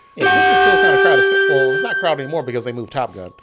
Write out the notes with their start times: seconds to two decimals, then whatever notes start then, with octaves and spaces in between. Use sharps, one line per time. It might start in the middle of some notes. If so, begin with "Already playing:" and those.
0.23 G4 F#5 G6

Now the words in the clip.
Yeah, Christmas feels kind of crowded. Well, it's not crowded anymore because they moved Top Gun.